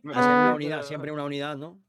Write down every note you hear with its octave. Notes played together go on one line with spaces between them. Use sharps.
B3